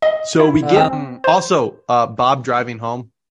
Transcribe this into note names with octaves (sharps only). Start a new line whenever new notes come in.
D#5
E4
C4
C5